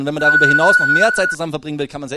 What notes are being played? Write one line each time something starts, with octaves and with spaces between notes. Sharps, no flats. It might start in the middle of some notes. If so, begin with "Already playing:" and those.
F#6